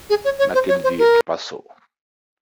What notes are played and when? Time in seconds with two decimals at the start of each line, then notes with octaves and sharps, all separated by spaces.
0.10 G#4
0.25 C#5
0.39 C#5
0.54 C5
0.68 C#5
0.84 C5
0.99 A#4